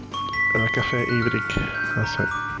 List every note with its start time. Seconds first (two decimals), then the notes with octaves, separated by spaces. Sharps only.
0.14 C#6
0.33 B6
0.59 G7
0.79 C#6
0.91 C#7
1.09 F#6
1.22 F6
1.50 D#7
1.75 G6
2.04 A#5
2.18 F#6
2.31 D6